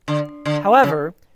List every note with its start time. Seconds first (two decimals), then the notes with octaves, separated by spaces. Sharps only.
0.08 D3
0.45 D3
0.83 C#3